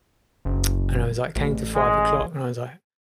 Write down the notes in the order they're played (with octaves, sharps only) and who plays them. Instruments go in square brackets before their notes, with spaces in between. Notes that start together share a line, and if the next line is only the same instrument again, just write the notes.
[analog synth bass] F#1
A1
[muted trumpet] G#3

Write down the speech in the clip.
And I was like, came to five o'clock, and I was like,